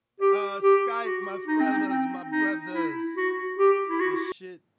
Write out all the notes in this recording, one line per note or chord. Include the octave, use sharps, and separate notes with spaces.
G4
G4
F#4
D#4
C4
D#4
C4
D#4
E4
F#4
G4
E4
F#4